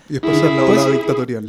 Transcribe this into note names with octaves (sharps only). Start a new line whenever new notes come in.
E4 G#4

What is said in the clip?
Y después Y sale la volada dictatorial.